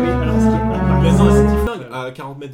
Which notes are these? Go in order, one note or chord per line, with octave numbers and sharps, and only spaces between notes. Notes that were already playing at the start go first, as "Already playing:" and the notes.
Already playing: C#2 B2 B3
A3
C#2 C#3 F#3
G#3